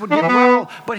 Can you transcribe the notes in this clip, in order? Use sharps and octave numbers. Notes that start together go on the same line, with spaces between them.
D4
D#4
E3
B3